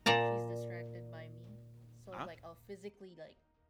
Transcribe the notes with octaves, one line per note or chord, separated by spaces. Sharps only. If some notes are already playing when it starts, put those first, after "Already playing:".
A#2 D5 A5 A#5